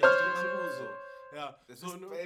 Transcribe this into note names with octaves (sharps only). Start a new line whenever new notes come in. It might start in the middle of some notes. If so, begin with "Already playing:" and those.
C5 C#5 F6